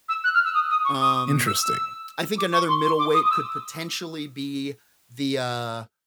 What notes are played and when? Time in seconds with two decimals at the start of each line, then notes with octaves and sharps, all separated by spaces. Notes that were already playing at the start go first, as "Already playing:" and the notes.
0.09 E6
0.24 F#6
0.34 F6
0.45 E6
0.54 D#6
0.70 D#6
0.85 C#6
1.01 D#6
1.47 E6
1.62 E6
2.38 D6
2.53 C#6
2.69 C6
2.85 C6
2.99 D6
3.14 D#6
3.25 D#6
3.31 E6